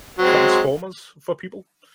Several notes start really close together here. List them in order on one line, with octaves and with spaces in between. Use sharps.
F#3 C4 G#3